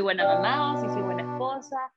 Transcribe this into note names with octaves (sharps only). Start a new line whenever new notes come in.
B2 D4 D5 G5 F6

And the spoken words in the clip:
buena mamá, si soy buena esposa,